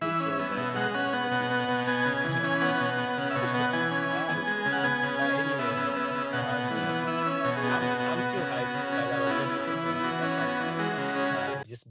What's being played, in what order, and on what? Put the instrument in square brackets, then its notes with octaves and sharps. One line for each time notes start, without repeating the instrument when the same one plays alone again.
[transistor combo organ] E3 E5
C#4
B3
B2
G#3 F#5
C#4 F#5
B3 F#5
B2
B3
B2
B3 G#5
C#3
E3
C#4
B3 F#5
B2
B3
C#3
E5
B2 C#5
B3 F#5
E3 G#5
C#4
E3
B3
G#3
C#3
F#5
B3 G#5
C#3
C#4
C#3
B3 E5
C#3
B3
C#3
B2 F#5
B3
E3
B3
E3 E5
C#4
B2 C#5
G#4
B3
F#4
B2 F#4
B3
B3
C#3
B3
C#3
C#4
C#3
F#4
B3 E4
C#3
E3
B3
E4
E3 F#4
C#4
B3
E3
G#3 F#4
C#3
C#4
C#3
G#4